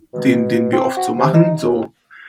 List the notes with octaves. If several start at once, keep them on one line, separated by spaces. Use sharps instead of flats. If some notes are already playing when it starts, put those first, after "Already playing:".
B2
C4
F#4
C3
D#4
D#2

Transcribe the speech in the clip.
den, den wir oft so machen. So,